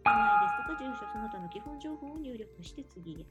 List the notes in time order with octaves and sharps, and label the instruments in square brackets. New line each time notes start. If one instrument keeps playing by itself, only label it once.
[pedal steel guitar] G#5 D#6 F6